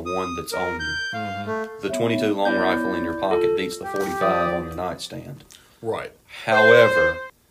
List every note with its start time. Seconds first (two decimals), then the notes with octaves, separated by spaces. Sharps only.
0.06 D#6
0.52 A#4
0.80 G6
1.14 F5
1.46 A3
1.89 B3 C#5 E5
2.45 B3 E4 C#5 D5 G6
3.31 F4 A4
3.83 G4
4.21 F3 D5 D#6
6.52 C5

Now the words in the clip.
one that's on you. Mm-hmm. The 22 long rifle in your pocket beats the 45 on your nightstand. Right. However,